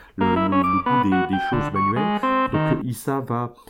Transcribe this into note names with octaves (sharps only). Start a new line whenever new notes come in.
A#3
E4
C#4
D6
B3
F#4
G5
D3
C#6
G#3
C4
D#3